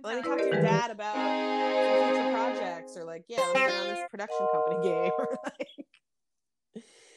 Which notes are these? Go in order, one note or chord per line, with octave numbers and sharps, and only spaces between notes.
E4 B4 D5 C6
G4 A#4 D5 D#5
D#3 E3 G3 G#3 G#4 B4
G4 D5
C4 D#4 G#4
C5
C4
F4
A#4 D#5 F#5 C6